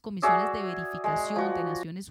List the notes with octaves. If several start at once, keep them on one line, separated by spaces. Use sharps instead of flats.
F#4 G#4 D5 E5
G#3
F3 F#4